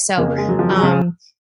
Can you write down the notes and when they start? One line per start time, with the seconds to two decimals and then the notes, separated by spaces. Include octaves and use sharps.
0.17 F2 C#3 A#3
0.29 A#3
0.38 G#3
0.49 F#3
0.59 F3
0.69 F#3
0.79 G#3
0.83 C#3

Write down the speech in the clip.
So, um,